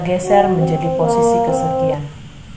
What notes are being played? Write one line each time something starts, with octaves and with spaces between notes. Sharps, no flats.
F#4
C4
A#3
C4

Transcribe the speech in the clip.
geser menjadi posisi kesekian.